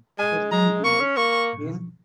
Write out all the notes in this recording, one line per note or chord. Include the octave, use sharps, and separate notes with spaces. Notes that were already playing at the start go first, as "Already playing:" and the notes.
G#3 G#5
G#3 A#5
A#3 C#6
C#4
A#3 C#6